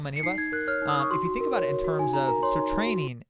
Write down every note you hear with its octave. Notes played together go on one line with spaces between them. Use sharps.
C#7
D#4 C7
D#4 G#6
A#4 F#6
C#5 F6
D#4
D#6
D#4 C#6
F#4 C6
F#4
A#4
C#5
F#4
F#4
D#4 G#5
D#4 A#5
A#4 A#5
C#5 C6
D#4
D#4
F#4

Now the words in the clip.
many of us. Um, if you think about it in terms of, so training